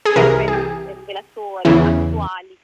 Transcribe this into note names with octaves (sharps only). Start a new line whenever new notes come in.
G#4
C2 C3 E3 A#4
G#4
G4
E2 C#3 E3